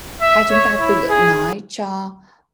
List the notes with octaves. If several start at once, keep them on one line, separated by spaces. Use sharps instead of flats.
E5
C#5
E4
G#4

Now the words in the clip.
Hay chúng ta tự nói cho